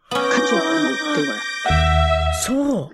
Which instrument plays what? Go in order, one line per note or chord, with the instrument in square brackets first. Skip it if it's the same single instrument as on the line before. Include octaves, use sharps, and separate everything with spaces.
[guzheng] B3 C#4 [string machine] D6 G6 A#6
[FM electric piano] D#2 F#5 [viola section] E5